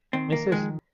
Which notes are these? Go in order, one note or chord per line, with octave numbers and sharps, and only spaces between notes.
D#2 D#3 C4
A#3
F2 D#3 G#3